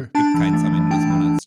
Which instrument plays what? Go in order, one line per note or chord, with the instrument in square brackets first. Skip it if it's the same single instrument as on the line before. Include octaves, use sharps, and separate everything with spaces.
[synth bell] D4 A5
E3
A3
E3
D4 G5
E3